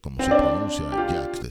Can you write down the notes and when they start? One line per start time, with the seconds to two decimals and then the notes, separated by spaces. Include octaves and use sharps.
0.19 C4
0.31 D4
0.92 G4
0.98 F4